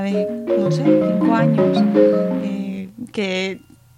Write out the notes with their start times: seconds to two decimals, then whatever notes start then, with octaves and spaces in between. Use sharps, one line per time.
0.10 C#4 G#4 D#5
0.28 A#3
0.47 C#4 F4 A#4 C#5
0.66 D#3
0.84 G#3 D#4 F#4 C5
1.01 F#3
1.21 C4 D#4
1.39 D#3
1.58 F#3 C#4 F#4 C#5
1.76 G#3
1.94 D#4 G#4 C5
2.13 F#3
2.31 C4